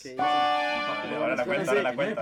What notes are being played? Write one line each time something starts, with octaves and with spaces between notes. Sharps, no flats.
D4 D5 F#5 G#5 C#6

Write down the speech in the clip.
¿Qué hice? No, Ah, papi. ahora la Sí, cuenta, sí, ahora la cuenta.